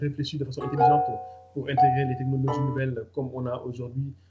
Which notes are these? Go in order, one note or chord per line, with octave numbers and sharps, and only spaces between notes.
F#4 G#4
A#4 C5 F#5 G#5
F#5
D4 A4 D5 B5